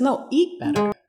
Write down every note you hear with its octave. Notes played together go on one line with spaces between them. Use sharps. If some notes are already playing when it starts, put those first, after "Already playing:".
D4
G#3 G#4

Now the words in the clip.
No, eat better,